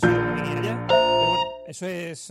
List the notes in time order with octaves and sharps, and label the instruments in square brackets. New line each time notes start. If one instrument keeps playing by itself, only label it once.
[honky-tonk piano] A#1 F4 G6
[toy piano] C5 E5 [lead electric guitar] A#5